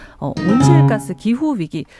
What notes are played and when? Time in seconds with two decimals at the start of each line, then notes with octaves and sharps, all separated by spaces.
0.37 D#4
0.48 C4
0.60 C#3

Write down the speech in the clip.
어, 온실가스 기후 위기